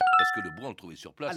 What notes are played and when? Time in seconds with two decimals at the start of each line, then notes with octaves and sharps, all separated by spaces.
0.01 F#5
0.07 F6
0.13 E6
0.19 A6